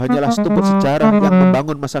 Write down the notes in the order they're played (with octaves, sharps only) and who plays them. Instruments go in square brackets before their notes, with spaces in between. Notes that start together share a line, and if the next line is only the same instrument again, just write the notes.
[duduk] B3
A#3
G#3
G#3
F#3
G3
A3
G#3
G3
F#3